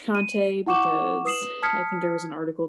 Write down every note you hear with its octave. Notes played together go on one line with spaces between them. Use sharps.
D#7
E4 F#5 C#6 D6 E7
B4 D#6 C7 E7 F#7
A5 D#6 F6 G#6 B6 C#7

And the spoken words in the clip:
Kanté? Because I think there was an article